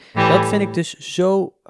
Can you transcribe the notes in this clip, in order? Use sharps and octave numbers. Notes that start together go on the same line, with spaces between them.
A2 E3 G3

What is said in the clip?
dat vind ik dus zo